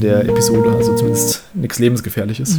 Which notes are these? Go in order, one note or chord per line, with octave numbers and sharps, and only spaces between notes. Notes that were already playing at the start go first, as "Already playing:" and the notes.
Already playing: A#2
A#3
G3 A#4
A#2
A#4
A#2
A#4
A#3
F3 D4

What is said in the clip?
der Episode. Also zumindest nichts Lebensgefährliches.